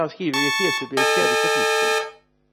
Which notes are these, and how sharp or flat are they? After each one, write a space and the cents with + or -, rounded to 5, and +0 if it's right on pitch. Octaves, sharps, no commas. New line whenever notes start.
A5 +0 C#6 +0
A4 +5 D#5 -25 G#5 -35